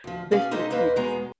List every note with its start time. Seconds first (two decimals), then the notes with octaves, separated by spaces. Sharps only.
0.04 D2 F3
0.31 B2 C#4 G#4 D5 F5
0.51 G#3 D#4 G4 A4 C5 D#5
0.70 E2 A#3 B4 C5 D#5
0.96 E2 B2 G#3 B3 A#5